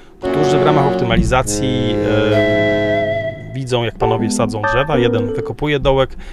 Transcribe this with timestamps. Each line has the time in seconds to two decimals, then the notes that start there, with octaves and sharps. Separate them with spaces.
0.24 F#2 A#2 F#3
1.38 G#2
2.32 E5
4.01 G4 A4 F#5 A5
4.19 G#3 B3
4.63 C#5 A5 D6 D#6 G6 A6
4.94 B3 C#4 A#4 B4
5.29 A4